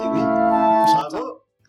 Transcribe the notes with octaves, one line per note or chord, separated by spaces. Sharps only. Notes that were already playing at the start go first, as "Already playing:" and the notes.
Already playing: A3 E4
F5
A5